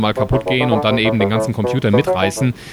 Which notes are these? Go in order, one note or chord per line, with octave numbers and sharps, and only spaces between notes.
C3
A2
F#2
D3
E3
D3
C3
A2
G2
A2
B2
B2
F#3
E3
A2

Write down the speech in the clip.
mal kaputt gehen und dann eben den ganzen Computer mitreißen,